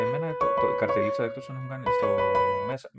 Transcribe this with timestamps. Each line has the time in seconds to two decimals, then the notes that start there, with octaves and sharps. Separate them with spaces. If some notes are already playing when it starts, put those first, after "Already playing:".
Already playing: B4 B5
0.41 C#5 C#6
0.57 B4 B5
0.89 C#5 C#6
1.86 B4 B5
2.02 C#5 C#6
2.18 B4 B5
2.35 B4 B5